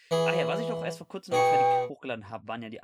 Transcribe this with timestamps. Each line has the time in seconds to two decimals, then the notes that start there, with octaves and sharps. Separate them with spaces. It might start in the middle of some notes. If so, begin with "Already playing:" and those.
0.11 E3 G#4
1.32 B2 G#4 G5 C#6